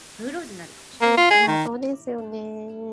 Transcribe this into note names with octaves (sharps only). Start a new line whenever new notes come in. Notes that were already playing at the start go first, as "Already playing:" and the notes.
A#3
F4
G#4
D#3